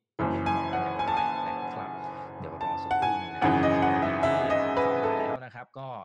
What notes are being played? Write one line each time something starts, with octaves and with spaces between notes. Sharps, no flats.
F#1 F#2 E3
G#5
F#5
G#5
A5
G#5
A5
F#5
G#5
G#1 F#2 C#3 E3 F#5
D#5
F#5
E5
E5
D#5
B4
A4